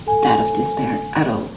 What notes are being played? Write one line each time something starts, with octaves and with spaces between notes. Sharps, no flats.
A4 G#5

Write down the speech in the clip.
that of despair at all.